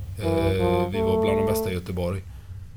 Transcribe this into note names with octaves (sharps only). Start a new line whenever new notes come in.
E3
F3
A3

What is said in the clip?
Eh, vi var bland de bästa i Göteborg.